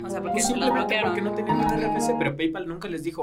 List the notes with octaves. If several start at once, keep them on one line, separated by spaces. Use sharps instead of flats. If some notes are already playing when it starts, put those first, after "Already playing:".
Already playing: A#2
G3 D5
F5
A#3
G5
G3
G#5
A#5
G#3 G#5
A#2
G#3
D#3 A#5
G#5
A#5
D#3
G#5
A#3
F5